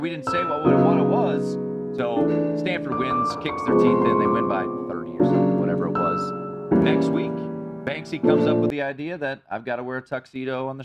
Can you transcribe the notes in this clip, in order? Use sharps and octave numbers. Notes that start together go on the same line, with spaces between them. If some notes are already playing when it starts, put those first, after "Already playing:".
Already playing: C4
E6
C#3 F#3 B3 D#4 D#6
E3 A3 D4
D6
D6
D6
C#6
C3 F3 G#3 B3 C#6
C6
C6
C#6
D6
C#3 F#3 A#3 D4
E6
E3 G3 A#3 C#4
A#2 F3 A3 D4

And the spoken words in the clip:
We didn't say what, what it was. So Stanford wins, kicks their teeth in. They win by 30 or something, whatever it was. Next week, Banksy comes up with the idea that I've got to wear a tuxedo on the